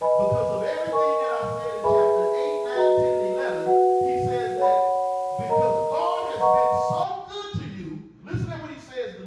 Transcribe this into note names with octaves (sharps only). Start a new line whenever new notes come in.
B4 D#5 G#5 B5
A#4 D#5 G#5 C#6
G#4 B4 E5 G#5 B5
F#4 B4 D#5 A#5
F#4 B4 F#5
C#5 F#5 B5
A#4 D#5 A#5
B4 D#5 F#5 A#5 C#6